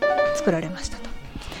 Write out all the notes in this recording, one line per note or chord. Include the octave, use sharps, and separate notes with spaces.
D5
F#5
D5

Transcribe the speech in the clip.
作られましたと。